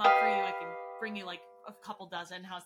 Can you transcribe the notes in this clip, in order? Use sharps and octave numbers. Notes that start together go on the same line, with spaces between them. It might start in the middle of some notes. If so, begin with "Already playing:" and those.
G4 B4 D#5 F5